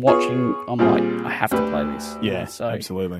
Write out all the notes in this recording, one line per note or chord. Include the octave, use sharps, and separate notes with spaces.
B3 F4 G#4 C#5
A#2 G3 C4 F4 G#4
D2 G4 B4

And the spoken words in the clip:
watching, I'm like, I have to play this. Yeah, know, so absolutely.